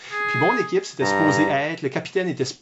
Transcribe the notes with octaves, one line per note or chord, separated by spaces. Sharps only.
G#4
G2 A#5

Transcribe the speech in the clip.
Puis mon équipe, c'était supposé être, le capitaine était,